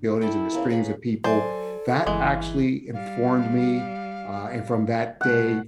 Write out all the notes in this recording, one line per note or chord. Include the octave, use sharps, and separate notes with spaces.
E4 A4 D5 G5
C#3 A#3 B3
G#4 C#5 B5
F#3 A4 C5 D5 G#5
G1 E3 G#3
G3 F5
B2 G#3 F#5